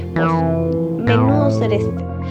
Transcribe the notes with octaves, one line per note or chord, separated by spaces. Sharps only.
E3
A2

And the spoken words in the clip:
esposo. Menudo ser este.